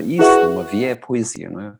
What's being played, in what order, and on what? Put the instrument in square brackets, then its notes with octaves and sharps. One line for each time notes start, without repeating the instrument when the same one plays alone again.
[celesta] E4 G#4 B4 E5 [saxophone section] F#4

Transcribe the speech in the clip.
Isso, uma via é a poesia, não é?